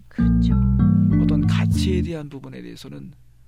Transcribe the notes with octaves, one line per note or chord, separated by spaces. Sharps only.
B1 A#2 F3 A#3
B1 B2 G3
G#2 E3 G3 A#3
G#1 G2 E3 A3 D4
G#2 E3 A3
E2 C3 F3 A3 D4